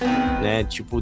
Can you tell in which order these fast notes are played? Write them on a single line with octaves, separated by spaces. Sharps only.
B3 C4 D#3 G#3